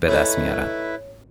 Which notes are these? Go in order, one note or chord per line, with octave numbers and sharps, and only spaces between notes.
A3 C#4 D#4 E4 B4 C#5